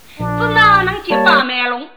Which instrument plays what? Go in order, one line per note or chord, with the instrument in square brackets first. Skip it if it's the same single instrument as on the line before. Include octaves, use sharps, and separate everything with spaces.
[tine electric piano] A#1 [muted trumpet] D4
[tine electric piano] G3 A#3 C#5 [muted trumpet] A5